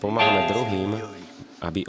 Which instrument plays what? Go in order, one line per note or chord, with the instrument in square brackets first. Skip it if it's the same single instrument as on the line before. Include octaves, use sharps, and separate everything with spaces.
[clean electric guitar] G#4 C#5 E5 F5 G5 A5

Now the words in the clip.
pomáhame druhým, aby